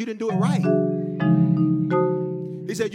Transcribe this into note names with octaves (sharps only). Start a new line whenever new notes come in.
C#3 E3 F#3
D4 F#4 G#4 E5
C#3 E3 F3 G#3 D#4
D#4
F#4 C5 A5 D#6